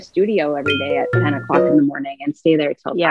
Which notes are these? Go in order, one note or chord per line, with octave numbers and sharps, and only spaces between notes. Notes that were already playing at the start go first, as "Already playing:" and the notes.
G2 F6 D#7 G7
B4
A#2 F#3 F6 A6
F#3 C#4 F4 B4 D#5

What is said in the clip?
studio every day at 10 o'clock in the morning and stay there till yeah.